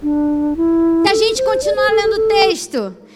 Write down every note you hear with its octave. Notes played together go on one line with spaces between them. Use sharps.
D4
E4
A4
C5
D5
C5
A4
A4
A4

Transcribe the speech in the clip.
Se a gente continuar lendo o texto,